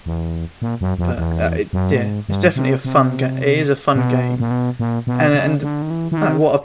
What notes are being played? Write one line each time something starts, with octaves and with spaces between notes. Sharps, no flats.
E2
A#2
F#2
F2
E2
F#2
A2
G#2
G2
C3
C3
B2
A#2
B2
A#2
B2
C#3
D3
D#3
E3
E3
D#3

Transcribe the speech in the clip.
But uh, it, yeah, it's definitely a fun game. It is a fun game, and and I don't know, what I've